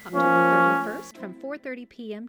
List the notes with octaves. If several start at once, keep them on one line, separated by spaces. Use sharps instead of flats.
F3 A#3 C#4